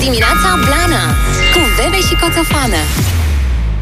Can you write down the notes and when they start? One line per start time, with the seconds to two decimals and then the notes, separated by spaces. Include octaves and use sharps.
0.19 D#6 F6 G#6 C#7 D7
1.39 C7 F7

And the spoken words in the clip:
Dimineața Blana Cu Bebe și Coțofană